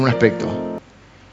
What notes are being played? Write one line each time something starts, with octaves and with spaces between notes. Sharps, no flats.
F3 A#4 D5
A3 C4 D#4